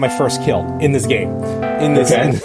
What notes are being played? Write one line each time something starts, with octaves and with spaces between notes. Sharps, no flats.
B3 F5 A5
C3
F2
C3
G2
A3
C4
A3
B3 E5 G5
B3
B2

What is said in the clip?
my first kill in this game. In this. Okay.